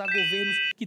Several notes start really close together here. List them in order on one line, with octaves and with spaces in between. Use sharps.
E7 G6 B6 D#7 F#7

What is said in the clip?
a governos que